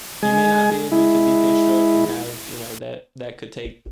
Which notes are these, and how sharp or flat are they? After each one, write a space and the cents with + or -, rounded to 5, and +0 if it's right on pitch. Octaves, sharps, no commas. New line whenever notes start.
G#3 +0 G#5 +20
G#3 +0 E4 +0